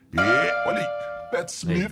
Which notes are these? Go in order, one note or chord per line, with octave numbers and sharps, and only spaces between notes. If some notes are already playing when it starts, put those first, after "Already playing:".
D5 F5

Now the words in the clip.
E olha aí, Pat Smith